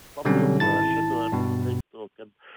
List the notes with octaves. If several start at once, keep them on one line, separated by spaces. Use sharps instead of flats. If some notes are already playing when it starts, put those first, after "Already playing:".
B2 D3 F#3 G3 C4 C#4
G#1 E4 A5 A6
G2 B2